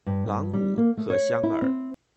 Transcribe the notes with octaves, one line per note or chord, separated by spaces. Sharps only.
G2
G2
G3
A#3
A3
C#5
E4
C4